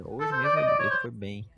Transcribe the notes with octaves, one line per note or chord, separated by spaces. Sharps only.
A4
C5
D5
D#5
D5
C#5
C5